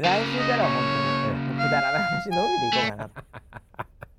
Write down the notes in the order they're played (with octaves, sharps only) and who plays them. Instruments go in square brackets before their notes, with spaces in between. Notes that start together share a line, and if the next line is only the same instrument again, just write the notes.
[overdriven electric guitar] C#3 A#3
[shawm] D#5
C#5
F5
G#5
[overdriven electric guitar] A3